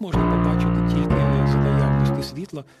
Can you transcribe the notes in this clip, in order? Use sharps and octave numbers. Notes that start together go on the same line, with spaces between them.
A#1
C#2